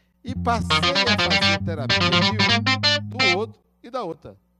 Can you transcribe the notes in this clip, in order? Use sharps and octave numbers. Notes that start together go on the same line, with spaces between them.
G2
F2
D#3
F3
G3
G2 G#3
F3
F2
G3
G2 G3
G2
A#2
F2 G3
G2
F3
G#2 F3
G3
G#2
G3
G#2 A#3
C4
D4
C4